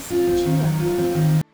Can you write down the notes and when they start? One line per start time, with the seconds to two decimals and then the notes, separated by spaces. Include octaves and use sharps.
0.10 F4
0.27 C4
0.45 D#3
0.63 F#3
0.80 F4
0.98 C4
1.15 D#3